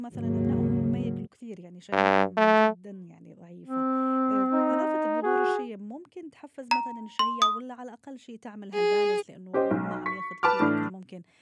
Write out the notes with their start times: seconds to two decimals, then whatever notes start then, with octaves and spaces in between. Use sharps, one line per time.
0.12 G#1 D#2 C#3 F#3 A#3
1.93 G2
2.37 A3
3.66 C4
4.53 D#4
5.23 F#4 G#4
6.71 A#5
7.19 C6
7.42 D#6
8.73 G#4
9.53 C#4 G4 C5 D#5
9.71 B1
10.06 C#6 B6
10.43 B4 A5 B5 D6 F6
10.60 A2 E3 D4